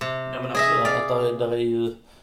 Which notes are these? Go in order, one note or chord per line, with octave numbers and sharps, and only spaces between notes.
C3
G#4 D#5 E5
D5 F5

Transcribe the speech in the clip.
Ja men absolut. Ja, att där, är- där är ju,